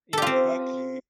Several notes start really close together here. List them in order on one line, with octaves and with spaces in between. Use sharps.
A4 G4 F4 C4